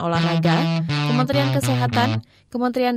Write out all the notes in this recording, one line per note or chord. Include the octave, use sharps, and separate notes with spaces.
E3
E3
D3
C3
B2
A2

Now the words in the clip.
Olahraga, Kementerian Kesehatan, Kementerian